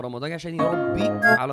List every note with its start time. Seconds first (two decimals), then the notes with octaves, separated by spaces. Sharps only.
0.59 C#3 D#5 C#6
0.72 F4
0.84 G#2
1.00 D#5
1.24 B2 A3 F5 G#6